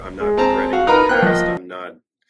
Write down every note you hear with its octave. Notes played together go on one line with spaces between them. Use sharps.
G#3
C4 A5 A#5
F#4 F5
D#4 A#4 B4 A#5 F6
A#3 B3 C5 G5 F#6
F3 F#3 D#5